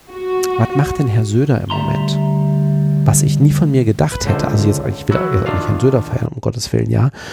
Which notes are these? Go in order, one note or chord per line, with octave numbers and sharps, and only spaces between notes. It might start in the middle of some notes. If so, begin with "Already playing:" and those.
F#4
D2 G3 E5 A#5 C6
B4
C#2 D3 C5
F#3 E4 F#4
D#3 D4 F4 F5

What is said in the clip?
was macht denn Herr Söder im Moment? Was ich nie von mir gedacht hätte, also jetzt, ich will jetzt auch nicht Herrn Söder feiern, um Gottes Willen, ja,